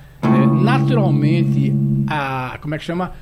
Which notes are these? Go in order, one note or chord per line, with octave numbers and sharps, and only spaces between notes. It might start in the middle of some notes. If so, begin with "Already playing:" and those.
C#2 A2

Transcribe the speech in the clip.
é, naturalmente, a, como é que chama?